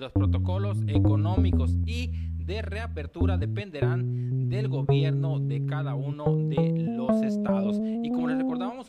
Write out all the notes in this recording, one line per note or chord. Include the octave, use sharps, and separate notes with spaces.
G2
F2
F#2
G#2
A2
G#2
G2
G#2
F2
E2
F2
E2
F2
A2
B2
C3
B2
C3
C#3
C#3
D#3
E3
A#3
A3
G#3
G3
G#3
A3
A#3
B3
C4
B3